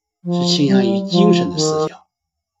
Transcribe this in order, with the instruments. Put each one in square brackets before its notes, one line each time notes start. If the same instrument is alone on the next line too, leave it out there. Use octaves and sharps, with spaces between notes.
[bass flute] F3
G3
F3
D#3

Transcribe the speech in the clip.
是倾向于精神的视角，